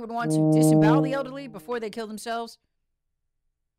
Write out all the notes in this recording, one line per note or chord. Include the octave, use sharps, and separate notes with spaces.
D#3